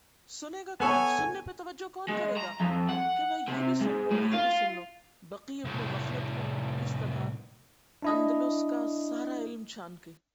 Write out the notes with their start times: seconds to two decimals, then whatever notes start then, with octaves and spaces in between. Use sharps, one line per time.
0.80 B3 A4 C#5 G#5
2.08 G#3
2.37 A#5
2.60 F2
2.89 F#5
3.48 C3
3.81 G#2
4.11 A2
4.33 F4
5.64 C2 A2
8.02 D4 E4 D#5